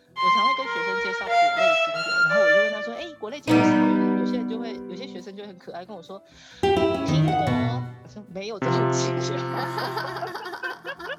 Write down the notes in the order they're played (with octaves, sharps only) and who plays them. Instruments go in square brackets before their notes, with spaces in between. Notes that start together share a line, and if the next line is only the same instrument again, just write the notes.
[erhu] C6
A#4
F5
E5
F6
D5
[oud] G3 B3 D#4
[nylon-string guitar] G4
E4
C#4
D#3
F#5
B2
[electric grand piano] C3 F3